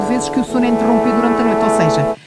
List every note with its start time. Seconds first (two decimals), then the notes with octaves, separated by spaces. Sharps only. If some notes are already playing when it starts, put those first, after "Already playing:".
Already playing: E2 D3
0.45 E2 E3 A3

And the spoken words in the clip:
de vezes que o sono é interrompido durante a noite. Ou seja,